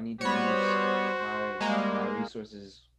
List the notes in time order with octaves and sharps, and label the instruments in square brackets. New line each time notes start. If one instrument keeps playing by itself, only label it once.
[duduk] G3 [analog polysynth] B3 C#5 [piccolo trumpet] F#4 [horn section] C5
[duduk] G3 [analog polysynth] G#3 A#3